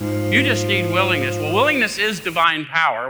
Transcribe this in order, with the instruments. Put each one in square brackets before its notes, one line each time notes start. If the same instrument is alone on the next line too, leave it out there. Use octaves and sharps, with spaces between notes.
[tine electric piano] G#2 [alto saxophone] F3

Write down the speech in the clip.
You just need willingness. Well, willingness is divine power.